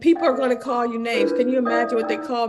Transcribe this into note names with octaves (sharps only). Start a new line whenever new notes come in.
D#5 F5 G5
A4 E5
A#5 D6
D4 E4 F4 A#4 B4 C#5
E4 D5 E5 F5 G5 D#6
D#4 D5 G5 A#5 E6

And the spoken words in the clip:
people are going to call you names. Can you imagine what they call